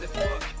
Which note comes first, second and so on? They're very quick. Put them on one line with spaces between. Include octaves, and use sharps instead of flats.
G#4 E5 D5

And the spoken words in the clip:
c'est fuck